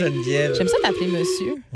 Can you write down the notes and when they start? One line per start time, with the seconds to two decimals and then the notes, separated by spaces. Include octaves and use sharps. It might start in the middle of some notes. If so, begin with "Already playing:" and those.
0.03 F4
0.14 F4
0.24 F#4
0.34 G#4
0.45 B4
0.55 A#4
0.65 A#4
0.76 G#4
0.82 F4
0.86 F#4
0.96 F4
1.06 F4
1.17 F#4
1.28 F#4